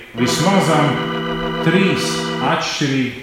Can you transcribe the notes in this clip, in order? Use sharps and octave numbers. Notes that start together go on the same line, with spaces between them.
E3 A#3 E4 G4 B4 B5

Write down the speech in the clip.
vismaz trīs atšķirīgi